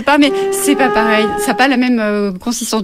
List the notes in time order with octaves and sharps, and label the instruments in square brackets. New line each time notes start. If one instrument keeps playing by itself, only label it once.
[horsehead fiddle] G4
G#4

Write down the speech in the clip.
pas, mais c'est pas pareil. Ça n'a pas la même euh, consistance.